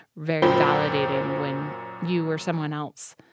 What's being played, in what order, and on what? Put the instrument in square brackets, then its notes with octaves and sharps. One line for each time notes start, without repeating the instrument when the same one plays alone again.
[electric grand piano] F#2 A#2 G5 [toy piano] F4 [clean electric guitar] C5